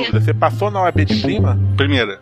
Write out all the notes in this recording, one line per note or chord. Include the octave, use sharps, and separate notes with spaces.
A2
G2
A2
C#3
G2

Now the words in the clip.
dúvida. Você passou na OAB de prima? Primeira.